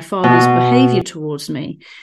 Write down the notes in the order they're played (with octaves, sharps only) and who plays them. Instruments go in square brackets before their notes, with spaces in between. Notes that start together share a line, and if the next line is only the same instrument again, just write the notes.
[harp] B2